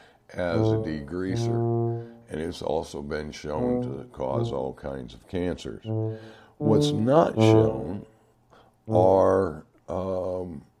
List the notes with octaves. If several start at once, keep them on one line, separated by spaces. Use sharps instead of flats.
A2
A#2
B2
A#2
A2
D3
A2
A2